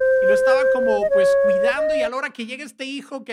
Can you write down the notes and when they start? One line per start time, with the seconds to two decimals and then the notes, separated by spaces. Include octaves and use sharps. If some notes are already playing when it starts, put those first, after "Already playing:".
Already playing: C5
1.01 D#5
1.10 C#5
1.77 D#5